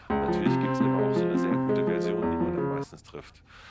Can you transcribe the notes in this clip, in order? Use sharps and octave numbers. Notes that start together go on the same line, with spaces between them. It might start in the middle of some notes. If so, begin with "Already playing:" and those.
C#2
F3
C3
C4
C3
G#3
F3
C4
C3
G#3
F3
G#3
E2
F3
C#3